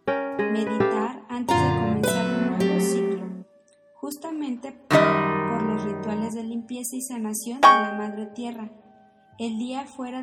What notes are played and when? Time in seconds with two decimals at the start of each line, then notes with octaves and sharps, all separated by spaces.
0.07 C#4 A#4 G5
0.39 G#3 G#4 D#5
0.67 B4
0.80 G4 A4 E5 F5
1.49 F#2 A#2 D3 F4 F5 A#5
2.03 F#3 A3 C4 B4 E5
2.60 G4
4.90 F#2 D#3 G3 D#5
7.63 G#3 G5 C#6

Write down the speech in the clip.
meditar antes de comenzar un nuevo ciclo, justamente por los rituales de limpieza y sanación de la Madre Tierra. El día fuera